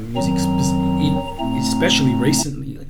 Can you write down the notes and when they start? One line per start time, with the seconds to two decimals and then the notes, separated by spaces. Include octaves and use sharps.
0.16 F#2 D#3 F#3 C4 A#5
1.39 A2 A3 C4 A#5